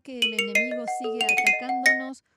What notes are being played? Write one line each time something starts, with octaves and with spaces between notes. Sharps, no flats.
A#4 D#7 F#7
A#4 C#7 F7
D#5 C7 D#7
D#5
F#5
A4
F#5 F7
D#7
F#5 C#7
C7 D#7
D#5
F#5
D#5 A#6 C#7